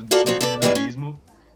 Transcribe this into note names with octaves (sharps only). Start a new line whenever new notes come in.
A#3 F4 F#4 A4 D5
F3 F#3 C4 F#4
A4 B4 D5
D#3 E3 G3 G#3 A#3 B3
C#4